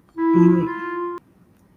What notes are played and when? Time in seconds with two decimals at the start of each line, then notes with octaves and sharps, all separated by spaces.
0.17 E4
0.64 F4